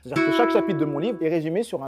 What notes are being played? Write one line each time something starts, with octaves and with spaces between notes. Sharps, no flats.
E4 F#4